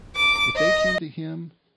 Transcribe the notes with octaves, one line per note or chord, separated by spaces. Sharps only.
D6
D#5